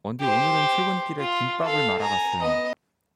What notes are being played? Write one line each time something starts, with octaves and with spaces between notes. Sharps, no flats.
G4 C5
F4
A4 F5
G#5 A#5
B3 D#5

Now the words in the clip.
언디 오늘은 출근길에 김밥을 말아갔어요.